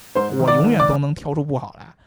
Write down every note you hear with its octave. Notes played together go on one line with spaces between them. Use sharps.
G#2 C5 C6
D#3
D5 D6
G#2
D5 D6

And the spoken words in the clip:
我永远都能挑出不好来。